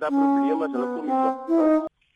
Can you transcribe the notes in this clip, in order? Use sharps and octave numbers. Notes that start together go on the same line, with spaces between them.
C#4
B3
C4
E4
D#4